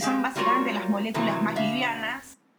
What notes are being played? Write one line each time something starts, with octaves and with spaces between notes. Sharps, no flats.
G#3 G4 F5
G3 A#3 F4 F#4 A#4 C#5
C3 D#3 E3 F#3 A3
B2 D3 E5 F5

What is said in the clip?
son básicamente las moléculas más livianas